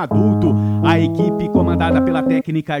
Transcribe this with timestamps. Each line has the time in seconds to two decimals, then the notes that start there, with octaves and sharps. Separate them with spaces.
0.11 G#2
0.47 G#2
0.82 E3
1.19 G#3
1.55 F2
1.90 C4
2.26 C4